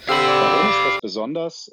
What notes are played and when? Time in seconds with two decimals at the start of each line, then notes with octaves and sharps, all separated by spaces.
0.09 D3 C4 G4 F5 B5 E6
0.28 D5